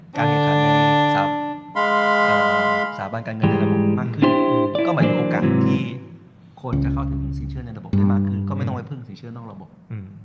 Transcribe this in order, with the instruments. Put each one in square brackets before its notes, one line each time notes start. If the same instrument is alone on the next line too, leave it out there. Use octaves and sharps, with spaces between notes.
[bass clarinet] D3 [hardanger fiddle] D4
[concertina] G#3 F5 B5 C6
[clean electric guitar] G#2 E3 G3 G#3 G4
D4 E4 G4 C5
E4 D5
E3 F#3 A#3 D4 C5 D5
G#2 C3 E3 F#3
[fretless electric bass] C#2
G2